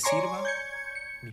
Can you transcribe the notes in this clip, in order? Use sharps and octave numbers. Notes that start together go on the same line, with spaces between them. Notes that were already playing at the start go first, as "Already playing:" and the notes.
C#5 D5 G#5 A#5 C6 C#6
G6 G#6 C#7
C#7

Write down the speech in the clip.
sirva, mi